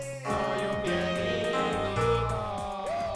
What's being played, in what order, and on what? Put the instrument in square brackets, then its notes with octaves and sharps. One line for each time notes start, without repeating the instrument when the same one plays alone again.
[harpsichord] D2 G#2 C#3 [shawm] D#5
[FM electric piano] F3 G6
[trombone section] B2 A#3
[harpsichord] F2 G#3 C4 [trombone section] G#2 D3 D#3
[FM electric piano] A#1 [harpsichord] E3 D4 [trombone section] A#4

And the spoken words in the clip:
Soy un viejito.